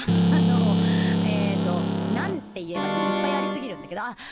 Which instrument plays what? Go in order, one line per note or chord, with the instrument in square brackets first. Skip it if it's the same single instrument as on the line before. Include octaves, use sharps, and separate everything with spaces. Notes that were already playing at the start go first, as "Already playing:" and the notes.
[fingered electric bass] G#2 F3
[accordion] B2 F4 C#6 [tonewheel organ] G3 [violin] D4